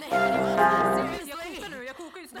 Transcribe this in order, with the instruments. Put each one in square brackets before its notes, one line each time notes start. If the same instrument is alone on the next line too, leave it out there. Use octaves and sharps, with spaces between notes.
[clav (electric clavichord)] C2 [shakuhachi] F5
[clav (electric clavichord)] C2
[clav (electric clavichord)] F3 [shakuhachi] G#4
[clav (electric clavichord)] C2